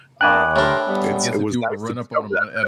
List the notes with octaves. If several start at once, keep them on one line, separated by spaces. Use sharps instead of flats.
A#3 D4 A#4 G5 G#5 B5 F#6
A2 D4 G4 A#4 C5
G3 B3